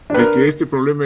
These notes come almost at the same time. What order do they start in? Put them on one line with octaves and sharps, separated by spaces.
D4 B4 A#4